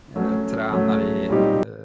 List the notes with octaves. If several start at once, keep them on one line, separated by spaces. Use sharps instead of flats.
F#3 A3 C#4
F#3 A3 C#4
A#2 G3 C4 D#4 G4